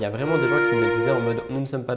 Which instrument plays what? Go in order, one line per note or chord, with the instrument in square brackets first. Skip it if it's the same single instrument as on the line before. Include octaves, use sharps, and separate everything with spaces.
[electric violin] F4 A#4